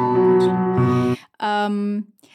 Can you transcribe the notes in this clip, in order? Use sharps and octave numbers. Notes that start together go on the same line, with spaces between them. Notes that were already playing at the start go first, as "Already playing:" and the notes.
Already playing: B2 A5 B5
F#3
F#3
B2